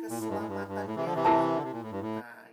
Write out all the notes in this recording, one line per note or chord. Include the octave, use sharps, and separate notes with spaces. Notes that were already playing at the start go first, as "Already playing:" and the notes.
Already playing: E4
A#2
A2
G2
A2
G2
G2
A2
C3 E3
D3 F3
C3 E3
E4 A#4 E5 A5
D3
C3
A#2
A2
G2
A2